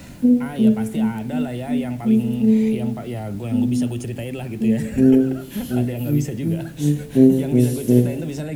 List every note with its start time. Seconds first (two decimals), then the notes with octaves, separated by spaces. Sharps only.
0.23 B3
0.59 A3
0.96 A3
1.32 B3
1.69 B3
2.05 A3
2.42 A3
3.52 B3
4.61 A3
4.97 C3
5.70 B2
6.07 D3
6.44 E3
6.79 D3
7.16 C3
7.53 B2
7.88 B2